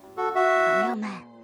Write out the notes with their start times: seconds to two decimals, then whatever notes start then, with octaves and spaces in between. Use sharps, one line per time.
0.17 F#4 A4
0.36 F#4 E5